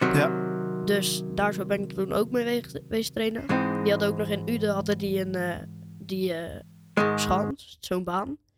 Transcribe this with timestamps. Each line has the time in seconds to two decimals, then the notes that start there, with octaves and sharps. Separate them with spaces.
0.01 C3 D#3 F#3
3.49 G#2 E3 G#3 C4 D#4
6.97 G#2 D#3 G#3